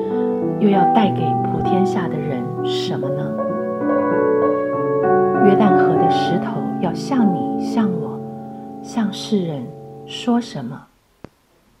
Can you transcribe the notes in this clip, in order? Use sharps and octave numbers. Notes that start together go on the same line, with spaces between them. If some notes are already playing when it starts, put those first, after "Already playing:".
Already playing: G3 E4 A4
B3
E3
B3 G4
B2
G4
G3
G4
E4 F#4
B3
B2
D4 F#4
F#3
C#5
A3
C#5
F#3 B4
D4 B4
C#5
B4
F#3 A4
D4 C#5
C#3 A4
G3 F#4
C#3 F#4
D4 F#4
C#3 G4
A3
C#3
E3
C#4 G4
A3
A4
C#3